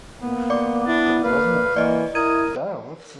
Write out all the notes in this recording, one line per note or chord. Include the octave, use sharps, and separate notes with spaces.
A#3 B3
D5 D6
D4 E4
A#3 B4 F5
E3 A#3 D5 D#5
E4 A#4 D#6 G#6 D#7